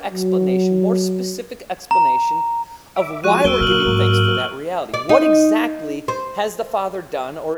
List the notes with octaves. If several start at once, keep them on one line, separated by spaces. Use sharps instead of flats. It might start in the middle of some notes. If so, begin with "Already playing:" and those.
F#3
A#5
E5 D6
F3 G#3 F#4 C#6 F#6 D#7
E2 F#3 A#3 E6 D7 G7
A#2 D3 F6 F#7
G#2
D5
D#4
C5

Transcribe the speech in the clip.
explanation, more specific explanation of why we're giving thanks for that reality. What exactly has the Father done or